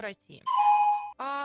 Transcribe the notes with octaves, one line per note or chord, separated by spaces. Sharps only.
C6
B5
G#5